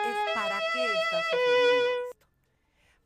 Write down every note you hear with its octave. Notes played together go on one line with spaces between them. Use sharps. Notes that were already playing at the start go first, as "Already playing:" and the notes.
Already playing: G#4
E5
B4